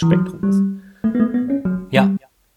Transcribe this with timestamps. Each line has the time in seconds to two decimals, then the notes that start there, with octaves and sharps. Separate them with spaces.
0.02 E3
0.12 F#3
0.43 G3
1.04 A3
1.15 B3
1.20 A3
1.34 B3
1.50 C#4
1.65 F#3
1.96 G3